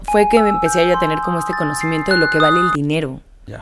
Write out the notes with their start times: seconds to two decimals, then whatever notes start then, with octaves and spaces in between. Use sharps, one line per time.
0.08 G#5
0.37 E6
0.66 G6
0.94 C6
1.23 D#6
1.53 A6
1.81 C7
2.11 F#6
2.40 D#6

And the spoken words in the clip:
Fue que empecé a tener como este conocimiento de lo que vale el dinero, Ya.